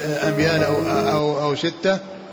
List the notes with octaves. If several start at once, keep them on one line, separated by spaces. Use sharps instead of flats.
G#3 D#5
G#1
G#2 D#5
E3
G#3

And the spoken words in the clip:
أميال أو, أو, أو ستة